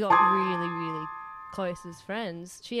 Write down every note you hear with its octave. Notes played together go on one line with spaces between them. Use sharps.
A5 C6 D6 D#6 G#6